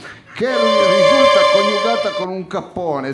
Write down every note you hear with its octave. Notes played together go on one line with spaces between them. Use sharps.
C#5 D5 C6